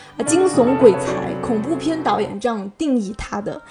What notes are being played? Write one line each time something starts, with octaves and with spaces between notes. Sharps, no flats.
C#4
C#3 D4
F#4
F1 G#4
A4
C#3 B4
C#5
F#3 D5